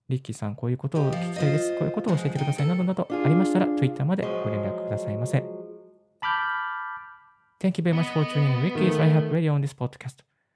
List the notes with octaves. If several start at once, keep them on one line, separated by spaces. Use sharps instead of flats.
G4 D#5
F3
F4 C5 D#5
G#2 F3 G#3
D#4 G5
A4
D4 F4 G#4
F3 F#3 G#3
A5 B5 D6 F6 G6
B3 D#5
D#3 A3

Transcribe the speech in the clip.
リッキーさん、こういうことを聞きたいです。こういうことを教えてください。などなどありましたら、Twitter までご連絡くださいませ。Thank you very much for tuning in Ricky's Right Hack Radio on this podcast.